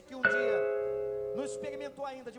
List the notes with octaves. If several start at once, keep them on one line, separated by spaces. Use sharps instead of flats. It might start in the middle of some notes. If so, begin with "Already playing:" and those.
G#4 C5 C#5 E5 F#6